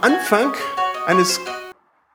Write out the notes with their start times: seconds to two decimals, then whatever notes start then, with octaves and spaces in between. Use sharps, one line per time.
0.08 F#4 G#5
0.26 F#5
0.43 C#4 D#5
0.60 C#5
0.77 F#4 C#5
0.94 D#5
1.11 C#4 C#5
1.29 C5
1.46 F#4 D#5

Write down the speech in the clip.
Anfang eines,